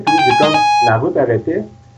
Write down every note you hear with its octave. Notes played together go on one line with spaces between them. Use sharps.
G#5
G5
G#5
D#5
G#5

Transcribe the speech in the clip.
Puis là, j'ai comme, la route arrêtait.